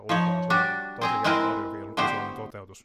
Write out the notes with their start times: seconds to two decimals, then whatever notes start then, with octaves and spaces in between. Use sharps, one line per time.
0.09 F3 D#4 C#5
0.50 G3 D4 F#4
1.01 C4 G#4 A#5
1.24 G#3 C4 E4 A#4 B4
1.97 D3 A3 B3 G4 C5